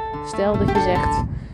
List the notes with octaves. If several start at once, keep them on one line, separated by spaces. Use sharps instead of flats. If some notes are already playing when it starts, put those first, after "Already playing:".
Already playing: A4
D3
A3
A3
G4
D4 A4
D3 A4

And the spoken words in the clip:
Stel dat je zegt: